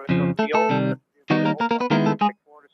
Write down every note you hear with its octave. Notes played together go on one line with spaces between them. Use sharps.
F2 C#3 F3
A3 A4
A3 A4
C3 D#3 G3
D#3 G3 B3 D#4 F#4
A#3 A#4
A#3 A#4
A#3 A#4
B3 B4
D#3 G#3 A#3 B3 E4 A#4
A3 A4
G#3 G#4